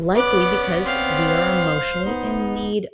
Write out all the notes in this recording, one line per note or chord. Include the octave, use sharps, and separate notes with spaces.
B3 C#4 B4 D5 D6 F#6
C4 C5 F5
B3 D#4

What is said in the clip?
likely because we are emotionally in need